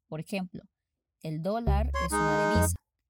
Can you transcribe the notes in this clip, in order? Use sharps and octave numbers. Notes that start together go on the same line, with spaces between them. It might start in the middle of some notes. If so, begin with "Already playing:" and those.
C#2
C#5 C6
G#3 D#4
F2